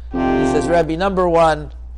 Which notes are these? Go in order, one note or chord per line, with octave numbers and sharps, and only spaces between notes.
F2 C3 D#3 D4 F4 G4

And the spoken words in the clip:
He says, Rabbi, number one,